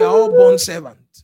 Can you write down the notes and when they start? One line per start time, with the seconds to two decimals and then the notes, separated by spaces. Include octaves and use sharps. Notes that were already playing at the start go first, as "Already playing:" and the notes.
Already playing: A4
0.32 B4